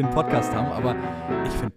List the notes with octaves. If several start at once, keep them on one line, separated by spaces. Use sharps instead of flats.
B2 B3
A3 C4 D#4
E2
C3 F#3
E2 B3
B3
C3 F#3 A3 E4
D#4